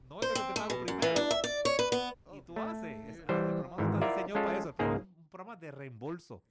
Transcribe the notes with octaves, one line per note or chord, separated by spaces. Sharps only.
C5
C4
A3
B2
F#2
E3
D4
E5
D5
C#5
B4
B3
A3
E3 G3 C5
G#1 G#2 E3
E4 F4 A#4 D5 E5 F#5
G#3 C#4 F4 A4
C#2 G#2 A#3 G#4